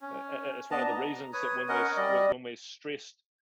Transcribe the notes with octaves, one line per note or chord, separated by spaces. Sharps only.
C#4
B3 D4 D#5 A5
A#5
B4 C#5 D#6
C#4 A#4 D#5 F#5
G3 D5 D#5